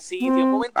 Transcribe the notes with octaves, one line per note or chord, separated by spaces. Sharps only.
B3
C4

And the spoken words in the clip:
sitio, un momento,